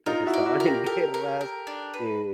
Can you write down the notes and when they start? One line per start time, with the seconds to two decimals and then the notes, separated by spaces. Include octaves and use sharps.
0.06 D#4 F4 A#4
0.27 E4 F#4
0.34 D5
0.46 E4 F#4
0.60 A#4
0.67 F4 G4
0.86 G4 A4 A#4
1.14 A#4
1.41 A#4
1.67 D4
1.94 B4